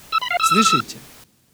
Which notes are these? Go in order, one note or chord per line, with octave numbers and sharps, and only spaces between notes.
E6
B5
F5
E6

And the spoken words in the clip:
Слышите?